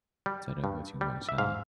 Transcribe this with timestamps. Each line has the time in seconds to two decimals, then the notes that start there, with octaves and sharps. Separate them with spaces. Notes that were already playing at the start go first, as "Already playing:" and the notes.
0.26 G3
0.64 G2
1.01 G3
1.29 E5
1.38 G#2 F5